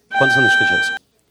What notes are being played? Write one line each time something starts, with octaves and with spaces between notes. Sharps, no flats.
G5